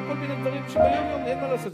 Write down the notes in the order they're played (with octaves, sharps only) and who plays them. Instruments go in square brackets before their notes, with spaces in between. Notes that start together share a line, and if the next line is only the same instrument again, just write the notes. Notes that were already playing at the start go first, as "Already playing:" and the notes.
Already playing: [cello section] C3 G3 C4
[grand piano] D#5
[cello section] D#3 C4 F4 [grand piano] F5